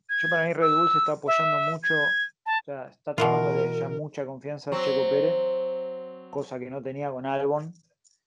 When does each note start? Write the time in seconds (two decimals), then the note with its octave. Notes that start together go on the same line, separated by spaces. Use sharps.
0.09 G#6
0.62 E6
1.27 E5
1.83 G#6
2.46 A5
3.18 B2 E3 F4 A#4
4.72 F#3 C4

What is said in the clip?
Yo para mí Red Bull se está apoyando mucho, o sea, está tomándole ya mucha confianza a Checo Pérez, cosa que no tenía con Albon.